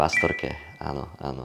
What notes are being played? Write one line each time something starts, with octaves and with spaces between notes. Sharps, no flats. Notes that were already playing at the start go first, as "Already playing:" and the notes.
B6 D7